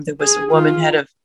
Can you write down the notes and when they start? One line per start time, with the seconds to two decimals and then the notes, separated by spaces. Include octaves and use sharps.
0.21 G#4
0.52 F4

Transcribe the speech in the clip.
There was a woman head of